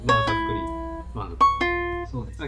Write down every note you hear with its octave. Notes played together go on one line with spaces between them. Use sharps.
C#5
E4
C#6
F4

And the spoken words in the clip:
まあざっくり。満足。そうですね。